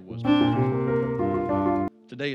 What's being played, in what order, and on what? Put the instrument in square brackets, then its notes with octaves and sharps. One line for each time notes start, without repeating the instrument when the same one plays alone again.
[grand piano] A#2
[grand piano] C4 [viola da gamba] D4
[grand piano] A#2
[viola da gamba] C3 [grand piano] G4
[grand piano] A#3
A#4
A#4
[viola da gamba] G2 [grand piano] F4
[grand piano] F4
[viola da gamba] G2 [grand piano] D4
[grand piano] F4